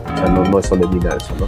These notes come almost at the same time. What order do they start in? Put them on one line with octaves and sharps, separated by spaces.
E3 C#4 A3 D4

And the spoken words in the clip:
O sea, no, no es de eso, ¿no?